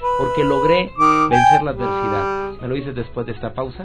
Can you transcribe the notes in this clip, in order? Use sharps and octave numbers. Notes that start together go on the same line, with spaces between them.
B4
D#3 D6
G5 G#5
G3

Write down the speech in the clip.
porque logré vencer la adversidad. ¿Me lo dices después de esta pausa?